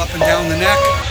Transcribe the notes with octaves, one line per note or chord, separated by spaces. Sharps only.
D#5 A#5
C#5
C#6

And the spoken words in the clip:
up and down the neck,